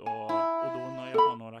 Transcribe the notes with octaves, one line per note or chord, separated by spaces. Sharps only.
G#5
E4
A4 B5